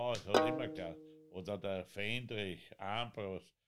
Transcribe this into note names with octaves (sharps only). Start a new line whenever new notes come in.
D#3 B4